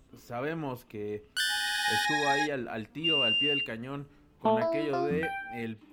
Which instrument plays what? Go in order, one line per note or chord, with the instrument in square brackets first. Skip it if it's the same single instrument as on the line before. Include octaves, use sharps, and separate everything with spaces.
[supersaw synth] G#5 A#6 [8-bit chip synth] F#6 G6 A6
[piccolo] F7
[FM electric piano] A3
E4
F4
F2
G5